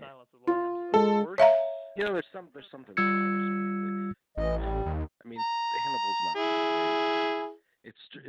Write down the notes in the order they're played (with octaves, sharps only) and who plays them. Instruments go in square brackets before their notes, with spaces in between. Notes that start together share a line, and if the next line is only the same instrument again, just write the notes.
[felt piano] F4
[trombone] G#3 [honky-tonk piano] A4
[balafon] C#5 E5 F5 A#5
[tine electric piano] G3 F4 E6 G#6 C#7
[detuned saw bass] A1 [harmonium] E3 D#5
[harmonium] G3
[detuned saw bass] D#2
[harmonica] A#5
E4 G#4